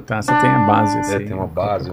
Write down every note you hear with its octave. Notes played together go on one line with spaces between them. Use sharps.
D4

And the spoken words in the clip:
Taça tem a base, assim. É, tem uma base.